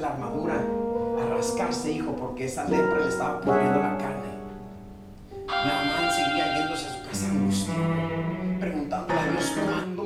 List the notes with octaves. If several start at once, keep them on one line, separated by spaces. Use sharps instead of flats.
G#3 A#3
B4
B3
F#3 C4 E4 A#4
G3 D4 G#4 C#5 E5 F#5
F5 G5
G2
E3
F#3
C2 A2 E3 G#5 A#5 A6
C#4 A4
C#4 D#4
E3 G#3 D#4 G4 D5
F6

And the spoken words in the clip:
la armadura, a rascarse, hijo, porque esa lepra le estaba pudriendo la carne. Naamán seguía yéndose a su casa angustiado preguntándole a Dios, ¿cuándo